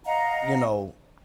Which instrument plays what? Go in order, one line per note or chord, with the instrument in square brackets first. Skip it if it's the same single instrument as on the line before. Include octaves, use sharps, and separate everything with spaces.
[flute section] D#5 F5 F#5 A#5